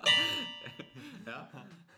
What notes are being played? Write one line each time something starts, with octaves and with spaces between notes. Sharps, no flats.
D5 A#5 B5